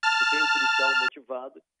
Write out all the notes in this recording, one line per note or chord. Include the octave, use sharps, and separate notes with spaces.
A5 F6